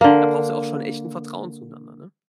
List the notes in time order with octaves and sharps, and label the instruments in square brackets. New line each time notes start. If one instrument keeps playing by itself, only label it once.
[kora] D3 A#3